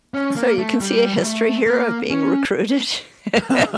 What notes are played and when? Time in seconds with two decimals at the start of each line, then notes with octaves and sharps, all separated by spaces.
0.14 C#4
0.36 A#3
0.58 A3
0.80 G3
1.18 G3
1.24 A3
1.67 A#3
2.11 C#4